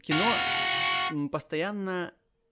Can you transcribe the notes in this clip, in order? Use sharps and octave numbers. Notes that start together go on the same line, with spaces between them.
F#4 F5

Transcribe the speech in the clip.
кино постоянно